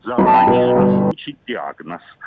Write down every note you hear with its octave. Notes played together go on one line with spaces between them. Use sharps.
B1 B5
A5
G5 B5
B2
G1